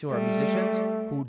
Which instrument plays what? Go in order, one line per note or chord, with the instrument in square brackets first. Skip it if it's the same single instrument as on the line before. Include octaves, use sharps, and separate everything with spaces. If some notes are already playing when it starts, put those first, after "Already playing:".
[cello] G3 [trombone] A3